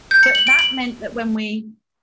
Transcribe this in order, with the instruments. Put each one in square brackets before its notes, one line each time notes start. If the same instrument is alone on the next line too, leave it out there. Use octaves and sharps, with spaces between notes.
[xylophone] G6
C#7
F#7
D7
F#7